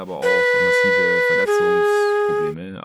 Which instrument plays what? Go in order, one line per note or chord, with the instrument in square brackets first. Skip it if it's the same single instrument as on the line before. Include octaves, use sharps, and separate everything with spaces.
[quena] B4
G#4